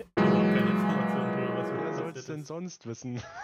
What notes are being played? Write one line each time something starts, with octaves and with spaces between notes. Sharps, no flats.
A#2 E3 F#3 G#3